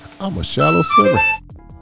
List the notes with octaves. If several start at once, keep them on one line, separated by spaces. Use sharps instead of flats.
E6
D6
C5
A5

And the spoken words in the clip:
I'm a shallow swimmer.